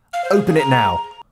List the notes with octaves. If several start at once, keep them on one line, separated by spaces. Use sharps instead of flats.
F5
C5
G#4
G#4
A#5